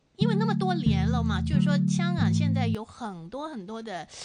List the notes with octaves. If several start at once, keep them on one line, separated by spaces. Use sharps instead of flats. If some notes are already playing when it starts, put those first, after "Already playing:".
D3 F#3 A3
E2 C3 E3 A3
D3 F#3 A3
G#2 E3 A3